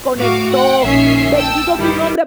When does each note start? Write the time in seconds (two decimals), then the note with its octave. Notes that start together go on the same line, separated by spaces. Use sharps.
0.17 A2 F#4 F5 D6
0.50 F#5 G5
0.83 A#1 D#3 C#4 E5 C7
1.37 G5 A5 E6
1.76 G2 D#3 G3 E4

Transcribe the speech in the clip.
conectó. Bendigo tu nombre